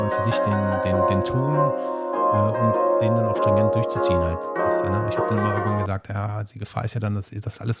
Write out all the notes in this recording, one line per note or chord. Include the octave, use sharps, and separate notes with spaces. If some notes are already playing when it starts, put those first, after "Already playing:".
Already playing: F#3 C4 D#4 C#5
D#5 F#5
F#3 C4 D#4 F5 G#5
F#5 A#5
F#5 A#5
F#3 C4 F4
F#3 C4 F4
F#3 A#3 D#4 G#5 C6
G#5 C6
C5 D#5
F#3 A#3 D#4 F4
G#3 C#4 F4
G#3 C#4 F4
F3 G#3 D#4 F#4
F3 G#3 D#4 F#4 A#4
F#4
F4